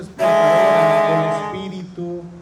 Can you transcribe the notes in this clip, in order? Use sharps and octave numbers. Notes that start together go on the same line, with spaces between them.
D3 G#3 E5